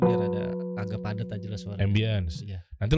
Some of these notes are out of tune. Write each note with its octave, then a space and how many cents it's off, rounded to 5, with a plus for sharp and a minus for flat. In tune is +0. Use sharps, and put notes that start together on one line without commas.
F#3 -45 B4 +0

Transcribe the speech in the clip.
biar ada agak padat aja lah suara. Ambience. Iya. Nanti